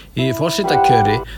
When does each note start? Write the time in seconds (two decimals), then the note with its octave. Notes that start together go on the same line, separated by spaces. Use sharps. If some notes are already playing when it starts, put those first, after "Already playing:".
0.18 E4
0.64 G3 B4 C5 F#5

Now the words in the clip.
í fórsitakjöri